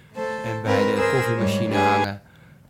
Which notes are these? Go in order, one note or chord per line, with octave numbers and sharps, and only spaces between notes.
A3 A4 C5
G#2 C4 A#4 B4
G#4 A#4 C5 E6
G#2 G3 C#5
A3 D4 G4 G#4 B4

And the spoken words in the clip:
en bij de koffiemachine hangen.